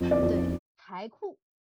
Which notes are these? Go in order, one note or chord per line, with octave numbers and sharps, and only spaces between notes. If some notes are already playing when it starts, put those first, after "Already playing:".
Already playing: F2
D5
F2